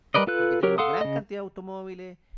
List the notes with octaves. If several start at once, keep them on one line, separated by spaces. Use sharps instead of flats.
G3 A#4 B4 D5 D#5
F4 A4 B4 F#6
F#3 G4 A#4 C#5
A4 F5 F#5 C6 D#6
C#3 D#5